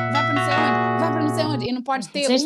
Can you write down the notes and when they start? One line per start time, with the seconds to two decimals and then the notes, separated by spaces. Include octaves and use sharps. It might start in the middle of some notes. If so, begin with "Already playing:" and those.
Already playing: A#2 E5 F#5
0.15 E5
0.36 F#4
0.51 F#4
0.58 A#2 G#4
1.45 B2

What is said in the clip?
vai para não sei onde, vai para não sei onde e não pode ter Gente,